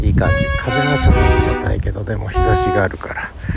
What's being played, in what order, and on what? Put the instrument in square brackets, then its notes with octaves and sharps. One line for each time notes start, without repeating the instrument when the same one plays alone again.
[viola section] C#5
C4 F#5
B3 D#4 F#4 G4
[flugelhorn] F#4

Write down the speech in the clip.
いい感じ。風はちょっと冷たいけどでも日差しがあるから